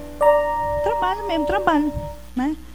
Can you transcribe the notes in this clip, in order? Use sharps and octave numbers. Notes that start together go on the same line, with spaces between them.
D5 A#5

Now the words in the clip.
Trabalho mesmo, trabalho. Né?